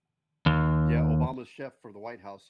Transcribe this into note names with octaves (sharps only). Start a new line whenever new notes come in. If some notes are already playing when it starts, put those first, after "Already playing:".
D#2